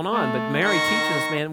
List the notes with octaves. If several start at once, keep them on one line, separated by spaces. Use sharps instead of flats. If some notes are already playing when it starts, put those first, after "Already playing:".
A3
D#3 C#6 A#6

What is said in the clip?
and on, but Mary teaches us, man,